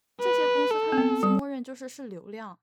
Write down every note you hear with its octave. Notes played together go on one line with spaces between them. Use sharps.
B4
A4
C4
B3
G3